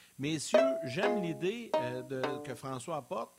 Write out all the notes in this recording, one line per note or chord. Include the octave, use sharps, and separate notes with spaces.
D#5 E5
G#3 F4
D#4
D3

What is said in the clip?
Messieurs, j'aime l'idée euh, que François apporte.